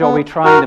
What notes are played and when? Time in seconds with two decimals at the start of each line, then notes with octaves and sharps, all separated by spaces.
0.02 B3
0.44 F#4 A#4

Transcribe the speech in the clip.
are we trying to